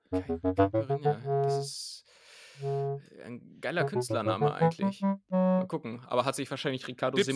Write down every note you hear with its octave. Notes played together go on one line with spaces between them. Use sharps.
F#2
E2
F#2
G2
A2
C#3
D3
C#3
C#3
C#3
B2
A2
A2
D3
E3
G3
G3
F#3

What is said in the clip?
Cai Caipirinha. Das ist, äh, ein geiler Künstlername eigentlich. Mal gucken. Aber hat sich wahrscheinlich Riccardo